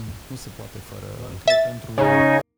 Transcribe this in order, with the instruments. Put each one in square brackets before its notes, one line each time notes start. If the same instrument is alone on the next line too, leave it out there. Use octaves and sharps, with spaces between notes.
[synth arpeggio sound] E5 A6
[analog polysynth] C#3 [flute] D#4 [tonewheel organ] C#5 G#5